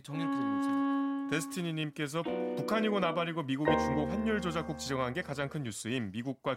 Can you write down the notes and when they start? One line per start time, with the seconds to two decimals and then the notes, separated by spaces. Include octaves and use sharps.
0.11 C#4
2.25 F#3 B3 D#4 F4 D5
3.65 D#2 C5 G5 A#5 C6 A#6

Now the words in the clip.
정유럽 기자 읽어주세요. 데스티니님께서 북한이고 나발이고 미국이 중국 환율 조작국 지정한 게 가장 큰 뉴스임. 미국과